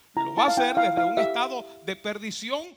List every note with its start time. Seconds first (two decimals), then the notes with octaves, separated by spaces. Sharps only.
0.17 E4 A#5
0.37 E4 A5
0.48 F5
0.57 E4 G5
0.77 E4 F5
0.97 E4 F5
1.17 G4 E5